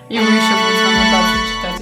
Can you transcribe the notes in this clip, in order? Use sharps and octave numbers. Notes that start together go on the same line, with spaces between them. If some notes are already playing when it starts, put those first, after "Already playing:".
A3 A4 B5 C#6 F#6 A6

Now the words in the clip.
И вы еще будете нам нотации читать.